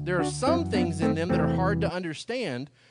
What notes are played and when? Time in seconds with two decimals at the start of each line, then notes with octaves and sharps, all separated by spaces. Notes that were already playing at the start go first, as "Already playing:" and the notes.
Already playing: D2 D3
0.19 D4 F#4
0.46 F#2 E3 C4 E4
0.74 B3 D4
1.02 A3 C4
1.29 E2 C3 E3 A3 C4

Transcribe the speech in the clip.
There are some things in them that are hard to understand,